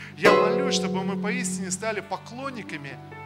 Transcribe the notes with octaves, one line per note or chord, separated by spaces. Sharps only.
F#3 G#4 B4 C5 E5